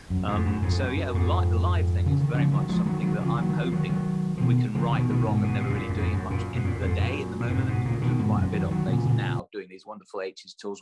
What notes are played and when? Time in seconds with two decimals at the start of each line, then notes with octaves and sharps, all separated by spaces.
0.10 F#2
0.28 F2 G#2
0.46 F#2
0.62 F2 G#2
0.79 F#2
0.97 F#2
1.14 F2 G#2
2.06 C#3
2.20 D#3
2.34 C#3 F3
2.52 D#3 F#3
2.69 F3 G#3
2.86 D#3 F#3
3.03 D#3 F#3
3.20 C#3 F3
3.37 D#3 F#3
3.49 D#3
3.61 F3
3.72 D#3 F#3
3.89 D#3 F#3
4.37 F3
4.40 B2 D#3
4.75 C#3 F3
4.92 B2 D#3
5.10 B2 D#3
5.26 G#2 B2
5.44 G#2 B2
5.60 B2
5.70 F#2 A#2
5.89 F#2
5.96 F2 G#2
6.13 F#2
6.30 F#2 A#2
6.55 B2
6.64 F#2 A#2
6.81 F2 G#2
6.99 F#2 A#2
7.40 A#2
7.50 G#2 B2
7.68 G#2 B2
7.85 A#2 C#3
8.02 B2 D#3
8.19 G#2 B2
8.37 F#2 A#2
8.53 D#3 F#3
8.71 D#3 F#3
8.88 A#2 C#3
9.05 A#2 C#3